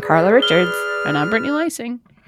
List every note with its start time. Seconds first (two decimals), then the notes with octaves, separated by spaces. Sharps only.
0.01 G#4 B4 D5
0.42 F6 G7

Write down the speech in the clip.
Carla Richards, And I'm Brittany Lysing.